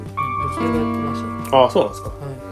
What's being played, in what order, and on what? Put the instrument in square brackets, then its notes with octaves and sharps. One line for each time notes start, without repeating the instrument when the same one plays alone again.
[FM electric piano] C#6 D6
[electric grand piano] A#3 E4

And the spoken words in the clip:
うん。女性がやってましたね。ああそうなんですか、は